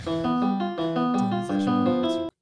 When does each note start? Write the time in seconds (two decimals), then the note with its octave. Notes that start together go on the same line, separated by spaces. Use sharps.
0.07 E3
0.24 B3
0.42 G3
0.60 F4
0.78 E3
0.96 B3
1.14 G3
1.32 F4
1.50 G2
1.67 B3
1.86 F3
2.03 E4